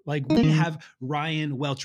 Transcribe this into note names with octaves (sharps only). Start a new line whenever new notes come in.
D#4
A#3
D#3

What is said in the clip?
Like we have Ryan Welch.